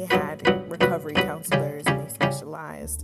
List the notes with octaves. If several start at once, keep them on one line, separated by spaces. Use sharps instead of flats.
G2 F#3 B3 F#4 B4
G2 F#3 B3 F#4 B4
G2 F#3 B3 F#4 B4
G2 F#3 B3 F#4 B4
C#3 G3 C#4 G4
C#3 G3 C#4 G4
C#3 G3 C#4 G4